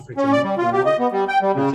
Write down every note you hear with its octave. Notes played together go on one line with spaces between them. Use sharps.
C#4
D5
G3
F4
G4
D#5
B3
G3
G5
G3
C#3